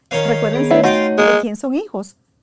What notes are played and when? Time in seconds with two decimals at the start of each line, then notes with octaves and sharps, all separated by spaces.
0.11 D#3 C#4 F5
0.53 B3 G#4
0.71 A3 B3 E4 C#5
0.84 D#4 F4 F#4 F5 G5
1.18 G#3 A#3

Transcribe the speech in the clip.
Recuérdense de quién son hijos.